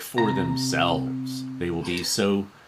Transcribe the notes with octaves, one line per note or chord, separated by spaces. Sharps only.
C3 A#5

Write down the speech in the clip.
for themselves. They will be so